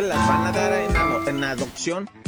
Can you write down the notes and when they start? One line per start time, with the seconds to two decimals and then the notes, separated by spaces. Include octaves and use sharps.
0.12 F2 A2 A3 C#4 C5
0.54 G#3 A3 G4
0.95 E4 D6 C7
1.38 F#7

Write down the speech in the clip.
las van a dar en, en adopción,